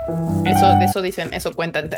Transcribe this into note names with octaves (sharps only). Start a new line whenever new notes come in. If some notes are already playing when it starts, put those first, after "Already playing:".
Already playing: E5
E3
G2
G2 F#5
G5
G2 F#5